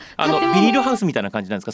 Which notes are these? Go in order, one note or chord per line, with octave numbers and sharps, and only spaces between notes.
G4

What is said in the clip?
あのビニールハウスみたいな感じなんですか？